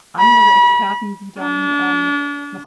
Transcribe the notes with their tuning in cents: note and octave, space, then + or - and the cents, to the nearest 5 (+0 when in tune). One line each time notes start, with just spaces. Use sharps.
B5 -35
D4 -35